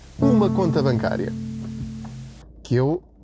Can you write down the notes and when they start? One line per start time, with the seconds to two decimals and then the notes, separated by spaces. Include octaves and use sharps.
0.19 F#2 C3 A3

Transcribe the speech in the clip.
uma conta bancária. Que eu